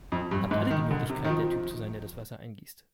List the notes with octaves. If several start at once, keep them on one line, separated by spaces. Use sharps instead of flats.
F2
G2
G#2
D#3
D3
C3
D#3
F3